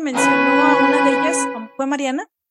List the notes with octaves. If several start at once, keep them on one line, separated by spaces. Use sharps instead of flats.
C#4 B4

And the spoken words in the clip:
mencionó a una de ellas, fue Mariana,